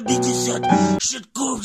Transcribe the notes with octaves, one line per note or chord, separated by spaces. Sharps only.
B2 F#3 B3 G5
G5
F#2 D#3 G3 G#5